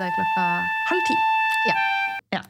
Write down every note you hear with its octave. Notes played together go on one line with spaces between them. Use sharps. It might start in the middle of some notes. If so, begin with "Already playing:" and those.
Already playing: A5
G5